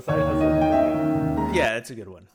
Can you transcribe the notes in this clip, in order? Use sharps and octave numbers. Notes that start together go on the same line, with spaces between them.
D#2 C#5
D#3
D#5
D#3
G5
C#4 E5
D#3
D#2
G#3 A#5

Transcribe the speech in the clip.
Side hustle is pretty good. Yeah, it's a good one.